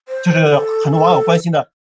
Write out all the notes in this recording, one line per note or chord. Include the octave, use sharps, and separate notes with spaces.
C5
G4
A4
G4
A4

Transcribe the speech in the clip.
就是很多网友关心的。